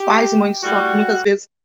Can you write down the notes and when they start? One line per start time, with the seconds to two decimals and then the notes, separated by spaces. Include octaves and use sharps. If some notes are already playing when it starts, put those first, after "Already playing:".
Already playing: G4
0.63 A2 G3 F#4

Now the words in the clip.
pais e mães de santo, que muitas vezes